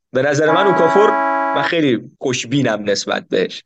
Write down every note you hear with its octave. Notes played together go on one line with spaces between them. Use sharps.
C#4 E4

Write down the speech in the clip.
به نظر من اوکافور من خیلی خوشبینم نسبت بهش.